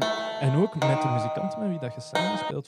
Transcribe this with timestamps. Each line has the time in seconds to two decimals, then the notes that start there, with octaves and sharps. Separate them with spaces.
0.02 A3
0.82 D#3
2.15 D#4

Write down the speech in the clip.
Ja. En ook met de muzikanten met wie dat je samenspeelt.